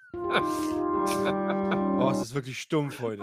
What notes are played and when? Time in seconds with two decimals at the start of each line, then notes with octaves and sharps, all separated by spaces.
0.14 F4
0.24 G4
0.41 D#4
0.59 D#4
0.72 F4
0.76 G4
0.93 G3 G4
1.19 G4
1.29 F4
1.63 F4
1.76 D#4
1.81 C#4
1.94 C#4
1.98 D#4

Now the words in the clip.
Oh, es ist wirklich stumpf heute.